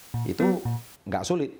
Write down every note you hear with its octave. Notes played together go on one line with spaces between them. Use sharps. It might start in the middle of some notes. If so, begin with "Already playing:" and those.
A#2
F#3 B3
A#2